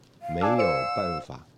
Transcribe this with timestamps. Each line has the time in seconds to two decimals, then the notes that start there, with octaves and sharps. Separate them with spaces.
0.22 F5
0.41 D4 D5 G#5 E6
0.59 C5 E6 C#7 E7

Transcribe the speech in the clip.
没有办法。